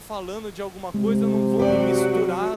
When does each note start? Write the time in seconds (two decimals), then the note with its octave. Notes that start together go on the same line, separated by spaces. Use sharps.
0.94 C3 G#3
1.60 F#3 F#4 G4 D5